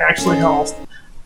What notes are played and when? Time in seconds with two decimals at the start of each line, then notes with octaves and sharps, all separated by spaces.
0.18 C#4
0.21 A4
0.24 C5
0.27 D#4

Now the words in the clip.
actually almost